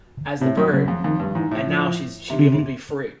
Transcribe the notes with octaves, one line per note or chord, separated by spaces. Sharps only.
A2 C3
F#2
F#2 C#3
F2
F2 D#3
G2
G#2 E3
A2
F3
C3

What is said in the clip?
as the bird, and now she's she'd be able to mm-hmm. be free.